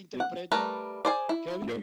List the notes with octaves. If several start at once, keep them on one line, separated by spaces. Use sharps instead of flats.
F#5
G3 A3 A#4 B4
G#4 C5 D5
E4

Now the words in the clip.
interpreta. Yo